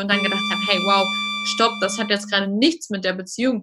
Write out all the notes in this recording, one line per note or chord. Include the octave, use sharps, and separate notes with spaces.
G#3 D6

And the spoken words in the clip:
und dann gedacht habe, hey, wow, stopp, das hat jetzt gerade nichts mit der Beziehung